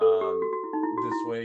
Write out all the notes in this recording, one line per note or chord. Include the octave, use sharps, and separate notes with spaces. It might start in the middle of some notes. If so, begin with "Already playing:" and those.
A4
G4
F#4
F#4
E4
D#4
E4
F#4
E4